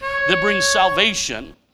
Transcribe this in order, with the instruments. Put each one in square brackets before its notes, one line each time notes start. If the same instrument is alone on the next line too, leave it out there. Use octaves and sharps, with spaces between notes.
[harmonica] C#5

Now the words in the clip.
that brings salvation